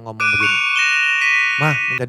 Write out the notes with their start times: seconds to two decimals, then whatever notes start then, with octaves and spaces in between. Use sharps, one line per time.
0.20 D6 F#6 D7 D#7
0.40 C#6 F#6 C#7 F7
0.76 A#6 E7 G7
1.21 B6 D#7